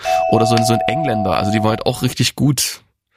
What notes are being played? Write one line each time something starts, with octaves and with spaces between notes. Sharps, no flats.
E5 F#5